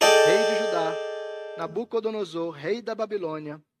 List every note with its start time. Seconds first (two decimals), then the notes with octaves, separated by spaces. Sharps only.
0.01 G#4 A4 D5 D#5 G5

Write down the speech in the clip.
rei de Judá, Nabucodonosor, rei da Babilônia,